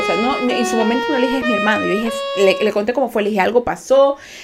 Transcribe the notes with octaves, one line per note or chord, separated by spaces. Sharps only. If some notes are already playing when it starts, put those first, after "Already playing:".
Already playing: G#4
F#4
A#4
D#5
C#5